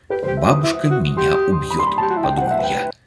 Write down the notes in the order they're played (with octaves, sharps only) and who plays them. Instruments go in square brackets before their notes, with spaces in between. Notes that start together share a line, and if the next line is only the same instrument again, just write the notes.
[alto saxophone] G4 [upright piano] B4
[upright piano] C5
[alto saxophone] G4
[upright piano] E5
[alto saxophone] F#4
[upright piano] D#6
[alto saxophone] E4
F#4
[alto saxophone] G4 [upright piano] C6
[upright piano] D#6
C6
B5
C6
B5
A5
[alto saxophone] G4
F#4
E4
[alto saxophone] D#4 [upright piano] G5
[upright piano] F#5
[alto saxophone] C5
[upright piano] F#5
E5
[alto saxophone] B4 [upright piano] F#5 G5